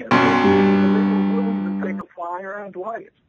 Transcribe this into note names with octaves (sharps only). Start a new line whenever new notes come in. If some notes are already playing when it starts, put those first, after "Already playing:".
B1 F#2 C6
G2